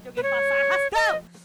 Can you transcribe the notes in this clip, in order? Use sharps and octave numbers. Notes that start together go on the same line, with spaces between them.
B4
C#5
D#5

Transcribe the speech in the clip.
de alguém passar arrastando.